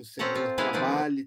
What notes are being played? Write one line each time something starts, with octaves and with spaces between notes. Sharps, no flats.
C4 C#4 A4 F#5 A#5
C4 F4
G#3 B3 E4 G#4 C5 F5
C3 D#3 F3 B3 C4 D5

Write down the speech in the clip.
o Senhor trabalhe